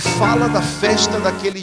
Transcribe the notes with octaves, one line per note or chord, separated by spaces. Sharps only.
E1 F3 C#7 E7
D2 F6 C7
F#2 G#3 A3 F#4 A6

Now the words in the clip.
fala da festa daquele